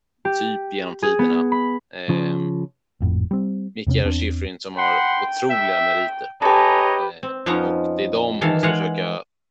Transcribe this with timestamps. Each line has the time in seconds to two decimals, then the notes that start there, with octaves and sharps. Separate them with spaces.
0.25 G4
1.02 G#4
1.19 B3
1.52 B5
2.09 C#3 F3
3.00 G#1 F2 A2
3.31 G3 C4
3.86 E2 C3 A#3 C#4
4.04 E2 C4 D4
4.77 F#5 G5 B5 C6
5.51 E5
6.42 G4 A4 B4 C#5 D#5 G#5 A#5
7.23 C4
7.46 F2 F3 B3 C#4 D#4 A#5
8.41 D#3 E3 A4 F5
8.63 E3 G#3 C#5 F5 F#5